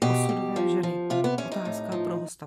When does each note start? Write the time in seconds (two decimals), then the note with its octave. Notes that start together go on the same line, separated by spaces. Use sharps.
0.02 B2 G4
0.29 B2
0.56 F3
0.83 F3
1.10 C3 F4
1.24 B3
1.38 C3 C#4
1.52 D#4
1.65 A2
1.92 F3